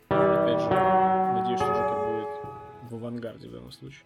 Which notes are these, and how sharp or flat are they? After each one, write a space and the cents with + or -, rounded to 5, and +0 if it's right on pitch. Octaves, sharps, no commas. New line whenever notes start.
E3 -45 G3 -10
F#3 +25 F#4 +0 G5 -10
G#4 +25 D5 -35